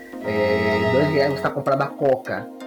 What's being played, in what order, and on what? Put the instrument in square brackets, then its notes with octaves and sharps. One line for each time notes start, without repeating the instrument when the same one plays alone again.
[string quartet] F#2 G#4 E5 A#5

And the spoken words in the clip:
É, dois reais você está comprando a coca,